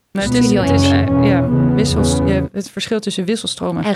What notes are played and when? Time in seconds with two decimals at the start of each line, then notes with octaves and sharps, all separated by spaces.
0.22 C#2 B2 B3
0.64 F#2 C#3 C#4
1.06 E2 B2 C#4
1.49 E2 C#3 B3
1.90 E2 C#3 B3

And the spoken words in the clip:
Maar het is, het is eh, ja, wissels, ja, het verschil tussen wisselstroom en, En